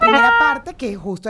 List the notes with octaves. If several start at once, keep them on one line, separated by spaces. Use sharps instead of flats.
E5
A4
C#4
A#4